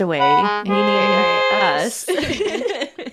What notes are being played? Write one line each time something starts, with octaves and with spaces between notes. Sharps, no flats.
F#5 B5
G#3
G#4 C5